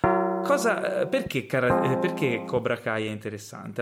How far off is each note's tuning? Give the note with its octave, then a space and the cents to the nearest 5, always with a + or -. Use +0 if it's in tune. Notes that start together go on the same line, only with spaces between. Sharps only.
F#3 +20 F4 -40 A#4 -20
F3 +0 G#3 -30 C4 +15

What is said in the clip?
Cosa, eh, perché, eh, perché Cobra Kai è interessante?